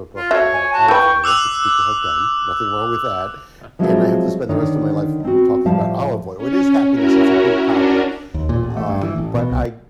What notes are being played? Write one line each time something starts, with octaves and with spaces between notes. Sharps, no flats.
F4
A3 F#4 C#5 E5
G#5
F#4 A5
E4 B4 G5 C#6
D6 E6 F#6 F7
F3 F#3 G#3 C4 E4 F4
D3 D#3 D4 C#5
C4 F#4
A2 F3 G3 F5 A5
C#4
C#4 E4 F#4 A#4
C#4 D4 F#4 A#4
D#2
A#2
A1
A3
G2
E3
A1
B2
C2